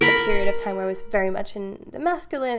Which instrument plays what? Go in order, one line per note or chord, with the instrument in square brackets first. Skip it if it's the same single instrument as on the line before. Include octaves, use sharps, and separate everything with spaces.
[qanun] A#4 B5